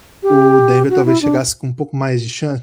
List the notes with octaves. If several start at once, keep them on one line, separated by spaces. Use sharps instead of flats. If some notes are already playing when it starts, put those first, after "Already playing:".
G4
F#4
E4
D4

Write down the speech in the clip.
o Denver talvez chegasse com um pouco mais de chance.